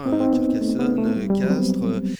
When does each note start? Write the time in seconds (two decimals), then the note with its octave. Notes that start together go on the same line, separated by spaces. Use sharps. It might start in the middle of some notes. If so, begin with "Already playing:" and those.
0.06 C4
0.13 D#4
0.20 C4
0.33 B3
0.61 A3
0.79 B3
0.98 A3
1.16 G3
1.30 G3
1.44 F#3
1.50 C4
1.57 B3